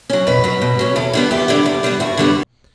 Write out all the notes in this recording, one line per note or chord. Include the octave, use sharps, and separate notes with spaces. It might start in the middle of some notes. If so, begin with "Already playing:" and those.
F#3 C#4
B2 B4
F#3 C#4
B2
F#3 C#4
E2 A4
D3 G3 B3
E2 G4
D3 G3 B3
E2
D3 G3 B3
E2 F#4
D3 G3 B3